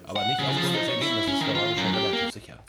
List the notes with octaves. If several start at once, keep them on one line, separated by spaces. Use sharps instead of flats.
F#5
C#3
F3
D#4
C#5
E4
C#4
D#3
F4
F#2
G4
A#3